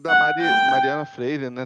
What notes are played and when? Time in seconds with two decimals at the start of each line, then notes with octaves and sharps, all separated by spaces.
0.09 F#5
0.42 G5